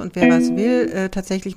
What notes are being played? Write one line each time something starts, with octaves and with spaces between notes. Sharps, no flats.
B3 E4